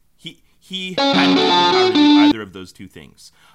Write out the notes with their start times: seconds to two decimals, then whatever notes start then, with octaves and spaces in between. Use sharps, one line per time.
0.98 C#5 G#5
1.13 F#3 C#4
1.36 F#4 A4
1.50 F4 A5
1.72 F#4
1.95 D4